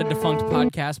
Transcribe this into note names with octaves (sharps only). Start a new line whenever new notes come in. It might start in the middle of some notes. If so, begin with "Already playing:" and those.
Already playing: A3
A3
B3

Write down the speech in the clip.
a defunct podcast.